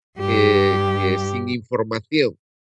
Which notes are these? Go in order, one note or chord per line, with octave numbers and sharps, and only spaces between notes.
G2 G4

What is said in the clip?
que, sin información,